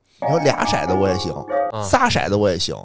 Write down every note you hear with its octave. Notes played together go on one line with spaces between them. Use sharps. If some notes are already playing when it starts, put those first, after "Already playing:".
D5 D#5 F5 F#5 G#5 A#5
D4 D#5 G5
D#4 G#5 A#5 D6
D#4 F4 C5 F#5 G#5
G4 G#4 F#5
D#4 G#4 C5 C#5 F5 D#6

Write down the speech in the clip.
你说俩骰子我也行，嗯仨骰子我也行。